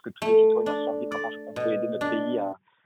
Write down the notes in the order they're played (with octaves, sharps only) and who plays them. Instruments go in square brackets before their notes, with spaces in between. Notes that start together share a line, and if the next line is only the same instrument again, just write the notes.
[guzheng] A3
D4
D5
B2
D4